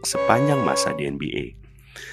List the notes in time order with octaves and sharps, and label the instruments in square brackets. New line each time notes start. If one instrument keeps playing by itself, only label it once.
[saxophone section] C#4 B4 C#5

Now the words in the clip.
sepanjang masa di NBA.